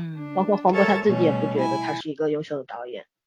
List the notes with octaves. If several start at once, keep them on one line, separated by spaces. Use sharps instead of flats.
D4
A4 A#4 C#5 E5 A6
B2 G3 A3 C#4
E4 G#5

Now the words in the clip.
嗯包括黄渤他自己也不觉得他是一个优秀的导演，